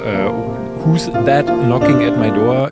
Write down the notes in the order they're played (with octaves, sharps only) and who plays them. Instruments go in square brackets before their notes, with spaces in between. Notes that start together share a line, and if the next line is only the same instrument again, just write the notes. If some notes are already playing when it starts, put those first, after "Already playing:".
Already playing: [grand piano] C3 [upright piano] A#4
[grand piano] F3 A#3
C3
F3 A#3
[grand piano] C3 [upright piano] F4
[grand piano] F3 A#3 [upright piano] F4
[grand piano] C3 [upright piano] D4
[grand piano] F3 A#3